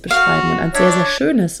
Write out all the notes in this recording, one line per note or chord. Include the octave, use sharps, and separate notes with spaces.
F#4 F5
D4 C#5 E5